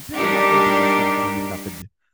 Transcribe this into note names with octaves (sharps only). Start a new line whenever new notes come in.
G3 D4 D#4 G4 A#4 D5